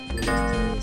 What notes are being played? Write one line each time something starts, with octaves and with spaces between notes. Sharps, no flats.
A6
F3 A3 C4 A#6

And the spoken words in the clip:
иностранные